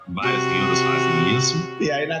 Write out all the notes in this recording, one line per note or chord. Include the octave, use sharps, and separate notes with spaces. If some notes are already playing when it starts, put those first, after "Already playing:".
C3 F#4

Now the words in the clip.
Várias guildas fazem isso. E aí na